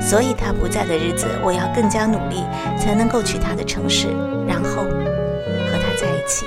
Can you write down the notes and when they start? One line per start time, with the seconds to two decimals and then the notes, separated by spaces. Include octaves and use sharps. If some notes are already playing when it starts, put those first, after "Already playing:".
Already playing: G#2 G3 A#3
0.13 C5
0.40 G#2 G3 A#3 A#4
0.50 G#4
0.60 A#4
0.69 G#4
0.97 C2 A#2 G3 A#3 A#4
1.11 C5
1.24 A#4
1.39 C5
1.52 G#2 E3 A#3 C#5
2.10 C2 C3 F3 F5
2.37 G5
2.53 A#5
2.65 C2 C3 F3 G#3 G#5
2.79 G5
2.93 F5
3.21 C#2 C3 F3 G#3 G4
3.50 G#4
3.77 G2 F3 G#3 G#4
4.06 A#4
4.19 C5
4.33 A#2 G#3 A#4
4.47 C5
4.62 G#4
4.76 G#4
4.89 C#2 C#3 F3 G#4
5.18 G#4
5.46 G2 F3 G#3 A#4
5.60 C5
5.74 C5
5.87 A#4
6.01 C3 E3 G#4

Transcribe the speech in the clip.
所以他不在的日子，我要更加努力，才能够去他的城市，然后和他在一起。